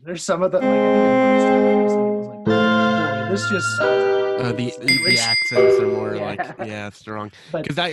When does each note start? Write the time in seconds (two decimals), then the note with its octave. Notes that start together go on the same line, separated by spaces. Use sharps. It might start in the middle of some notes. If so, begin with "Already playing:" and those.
0.62 G#3 C4
1.22 G#3
2.47 A2 C5 F5 A6
3.42 F6
3.80 D#4 G4 B4
4.88 C7
5.10 C7
5.55 F#4 G4 B4 D#5